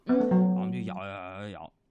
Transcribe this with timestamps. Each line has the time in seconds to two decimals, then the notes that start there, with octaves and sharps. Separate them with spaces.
0.09 B3
0.20 A3
0.31 F#3